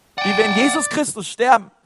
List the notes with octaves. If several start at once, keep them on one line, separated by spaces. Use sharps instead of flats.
D5 F#5 G5